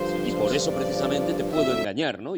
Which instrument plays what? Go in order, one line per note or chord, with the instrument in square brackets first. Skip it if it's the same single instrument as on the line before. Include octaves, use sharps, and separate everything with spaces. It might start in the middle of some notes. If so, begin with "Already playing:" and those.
Already playing: [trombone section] G2 D3 F3 [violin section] C5
[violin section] D5
[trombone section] F2 D3 F#3 A3 [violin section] E5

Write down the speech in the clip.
Sí, y eso por es. eso precisamente te puedo engañar, ¿no?